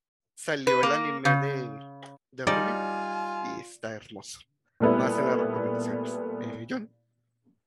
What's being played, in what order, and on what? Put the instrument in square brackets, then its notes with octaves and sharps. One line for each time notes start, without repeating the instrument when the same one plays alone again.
[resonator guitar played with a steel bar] B4
A#3
C#3
[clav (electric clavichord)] G3 D#4 [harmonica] F4 [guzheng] D5 [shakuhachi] G#5
[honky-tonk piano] A#2 G3 A3 B3 E4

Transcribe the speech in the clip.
salió el anime de, de Ruby y está hermoso. Más en las recomendaciones. Eh, John.